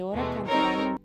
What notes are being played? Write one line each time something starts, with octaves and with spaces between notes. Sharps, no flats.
D#2 B2 E3 G#3 A3
C4 D#4 A4 A#4 C#5